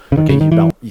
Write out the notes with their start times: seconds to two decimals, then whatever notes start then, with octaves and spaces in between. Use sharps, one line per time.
0.12 C#3
0.17 D#3
0.29 C#3
0.41 D#3
0.52 E3